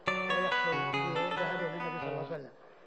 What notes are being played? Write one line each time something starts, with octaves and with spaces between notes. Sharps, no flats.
F#3 D5
B3 C#5
B3 B4
C#3 F#4
C#3 G#4
D4 A4
A4
F#3 B4
D4
B3
C#3